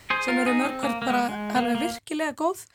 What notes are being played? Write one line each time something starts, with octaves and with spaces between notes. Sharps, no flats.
G#4 C5
F4 A#4
D#4 G#4
C4
A#3
A#3
G#3
G#3
A#3
A#3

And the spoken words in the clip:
sem eru mörgvært bara alveg virkilega góð.